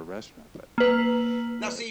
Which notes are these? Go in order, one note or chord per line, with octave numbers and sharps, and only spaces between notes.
A#3 B4